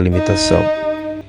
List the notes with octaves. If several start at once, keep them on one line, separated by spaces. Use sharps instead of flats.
D#4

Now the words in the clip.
limitação.